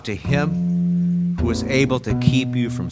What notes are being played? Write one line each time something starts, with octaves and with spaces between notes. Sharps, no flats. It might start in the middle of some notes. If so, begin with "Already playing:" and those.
F2 F3
A1 E2
B2